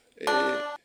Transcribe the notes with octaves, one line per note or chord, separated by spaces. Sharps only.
D4